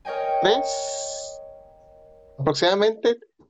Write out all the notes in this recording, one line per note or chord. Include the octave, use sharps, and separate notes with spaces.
A#4 C#5 D#5 G5 G#5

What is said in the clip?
tres aproximadamente